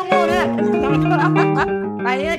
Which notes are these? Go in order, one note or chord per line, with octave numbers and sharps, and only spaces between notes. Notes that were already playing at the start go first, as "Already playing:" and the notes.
G#3 C#5
A#2
A#2
G#3
F4
D#3
F4
D#3
G3 G4
G#2
G3
G#2
G3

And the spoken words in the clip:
moleque. Aí,